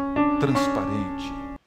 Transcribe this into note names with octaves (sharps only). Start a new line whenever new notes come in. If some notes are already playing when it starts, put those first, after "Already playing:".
Already playing: C#4
D4
C#4